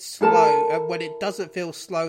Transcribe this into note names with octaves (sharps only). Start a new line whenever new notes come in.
E4 A4 A#4 A5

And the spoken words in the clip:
slow, and when it doesn't feel slow,